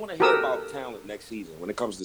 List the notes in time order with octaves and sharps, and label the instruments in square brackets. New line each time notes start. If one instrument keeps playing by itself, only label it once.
[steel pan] F#4 G4 A4 A#4 D#6 E6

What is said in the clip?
want to hear about talent next season when it comes to